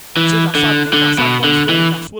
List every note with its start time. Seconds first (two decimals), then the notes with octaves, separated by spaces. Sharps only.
0.17 E3
0.55 D3
0.93 D3
1.18 B2
1.44 D3
1.69 E3